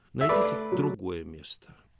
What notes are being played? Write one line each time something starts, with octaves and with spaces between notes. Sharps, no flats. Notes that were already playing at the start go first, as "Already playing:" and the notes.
E5
A3 B4 D5
F#3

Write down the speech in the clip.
Найдите другое место,